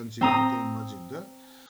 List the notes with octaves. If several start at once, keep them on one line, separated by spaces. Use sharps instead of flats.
C4 A#5 D#6